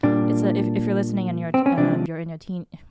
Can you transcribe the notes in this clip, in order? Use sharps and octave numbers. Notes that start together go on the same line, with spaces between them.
A#2 G3 A#3 D4
C4
C#4
C3 F3 G#3 D4